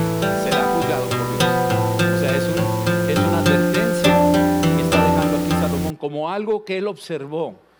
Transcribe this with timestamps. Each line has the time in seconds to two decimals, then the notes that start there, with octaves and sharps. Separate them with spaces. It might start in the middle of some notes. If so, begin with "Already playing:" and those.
Already playing: A2 E3 A3
0.22 G3
0.51 G3 B3
0.82 B2
1.11 B2
1.40 F3 B3
1.70 A2
1.99 F3
2.28 F3
2.57 A2
2.86 F3
3.16 G2
3.46 F3
3.74 F3
4.04 F2 D4
4.34 G3
4.63 E3
4.92 F2 D4
5.22 F2
5.51 F2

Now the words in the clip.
será juzgado por Dios. O sea, es, un, es una advertencia que está dejando aquí Salomón como algo que él observó